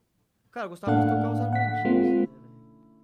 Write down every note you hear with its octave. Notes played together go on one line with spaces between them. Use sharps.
A2 A#3 D4 A4 F5 F#5
F#5 B6
G#3 A#3 C4 F4